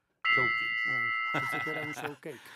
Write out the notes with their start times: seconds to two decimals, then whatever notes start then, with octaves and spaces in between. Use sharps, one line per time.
0.25 E6 B6 C7 F7